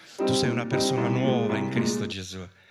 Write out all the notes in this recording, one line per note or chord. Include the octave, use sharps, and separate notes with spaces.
G3 C4 D#4
A#2
G3 C4 D#4
C2
A#2 G#3
C2
A#2 G#3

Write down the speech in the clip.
tu sei una persona nuova in Cristo Gesù.